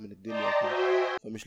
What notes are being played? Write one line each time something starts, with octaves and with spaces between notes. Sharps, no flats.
D5 D#5 G5 A5 A#5 C6
F#4 C5 D#5 E5 G5 G#5